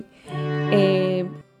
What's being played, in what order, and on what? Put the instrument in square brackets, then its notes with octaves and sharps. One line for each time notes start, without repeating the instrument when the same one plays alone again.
[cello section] D3 F#4